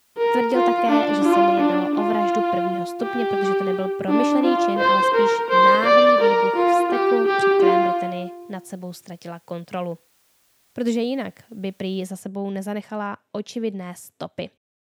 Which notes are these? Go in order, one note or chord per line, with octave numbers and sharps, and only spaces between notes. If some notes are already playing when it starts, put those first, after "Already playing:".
A#4
F4
D4
F4
D4
F4
G4
D4
F4
C5
A#4
C5
D5
A#4
F4
G4
G4
F4